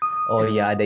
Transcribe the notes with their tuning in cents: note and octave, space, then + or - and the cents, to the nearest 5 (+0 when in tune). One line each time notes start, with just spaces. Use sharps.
D#6 -10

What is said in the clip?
Oh iya, ada